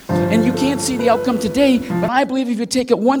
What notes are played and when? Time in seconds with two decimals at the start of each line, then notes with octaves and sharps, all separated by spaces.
0.09 G1 G2 F3 C5
0.54 A4
0.99 B4
1.90 F3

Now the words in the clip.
And you can't see the outcome today, but I believe if you take it one